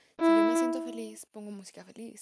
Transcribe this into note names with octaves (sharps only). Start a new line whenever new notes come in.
E4